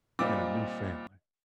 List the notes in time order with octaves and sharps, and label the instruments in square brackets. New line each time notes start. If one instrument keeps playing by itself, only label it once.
[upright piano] A#2 G3 C4 D#4 D6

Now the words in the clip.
and a new family